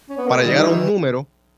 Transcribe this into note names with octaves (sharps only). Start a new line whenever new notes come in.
C#4
B3
A#3
G#3
D#3 G3
E3
E3